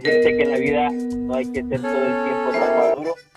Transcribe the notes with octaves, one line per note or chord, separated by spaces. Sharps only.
B3 A#4 D#5
C#4 A4 C#5
E4 G4 A#4 C5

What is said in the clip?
fíjate que en la vida no hay que ser todo el tiempo tan maduro,